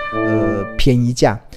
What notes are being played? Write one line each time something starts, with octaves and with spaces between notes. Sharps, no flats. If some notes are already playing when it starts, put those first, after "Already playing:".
Already playing: D5
A2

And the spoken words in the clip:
呃便宜价，